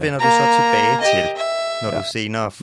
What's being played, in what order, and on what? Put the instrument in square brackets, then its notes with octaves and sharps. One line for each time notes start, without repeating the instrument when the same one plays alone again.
[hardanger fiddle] A#3 A#5
G4 D#5
E5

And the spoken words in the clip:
vender du så tilbage til, når ja. Du senere får...